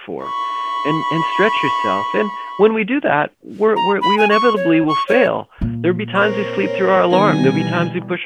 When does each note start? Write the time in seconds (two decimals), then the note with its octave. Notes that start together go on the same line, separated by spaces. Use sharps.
0.22 B5 C#6
3.76 A#5
4.01 B5
4.18 G#5
4.31 C#6
4.56 C#5
4.88 C#6
5.08 C#5
5.61 A#2 A#3
6.15 C4 A#4 C#5
7.12 B2 D#3 E3 G3 B3 G#5 A#6